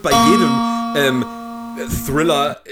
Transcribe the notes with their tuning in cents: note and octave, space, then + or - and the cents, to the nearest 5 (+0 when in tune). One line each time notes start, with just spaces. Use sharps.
A#3 +0 C#6 +40